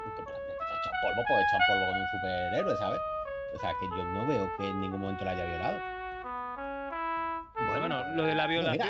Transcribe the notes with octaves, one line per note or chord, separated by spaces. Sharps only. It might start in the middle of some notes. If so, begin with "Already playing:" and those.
Already playing: A4
C#5
E5
F#5
G#5
F#5
F#5
D#5
C#5
B4
A4
G#4
F#4
B3
C#4
E4
A4
F#5
G#5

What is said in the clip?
en plan, que se ha echado un polvo, pues echa un polvo con un superhéroe, ¿sabes? O sea, que yo no veo que en ningún momento la haya violado. Bueno, lo de la No, mira, violación...